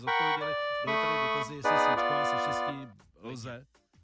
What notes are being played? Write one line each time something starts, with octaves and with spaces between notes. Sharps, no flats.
A#4 F#5 G5 B5 C#6
D5
A3 B5 C#6 D#6
B3 D#4 G#4 B4 D5
B3 F4 D5